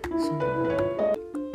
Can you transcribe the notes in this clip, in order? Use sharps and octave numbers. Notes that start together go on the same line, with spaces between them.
E4
B4
E4
B4
C#5
G#3 D#5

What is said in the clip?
その